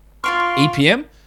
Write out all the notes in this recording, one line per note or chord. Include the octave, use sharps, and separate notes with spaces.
F4 F5 C6 C#6 F6 D7